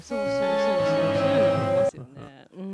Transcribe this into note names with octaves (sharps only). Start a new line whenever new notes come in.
C#4
G#3 A4
G#2 D#3 E3
C4 C#5